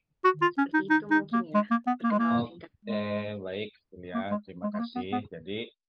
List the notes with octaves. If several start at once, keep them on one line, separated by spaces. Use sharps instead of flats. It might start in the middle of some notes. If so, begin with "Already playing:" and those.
F#4
F4
C#4
D#4
D#4
D#4
A#3
G#3
A#3
B3
A#3
G#3
A#3
G#3
A#3
G#3
G#3
G#3
A#3
B3
B3